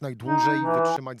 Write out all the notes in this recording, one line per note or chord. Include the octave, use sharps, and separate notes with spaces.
D#4
E3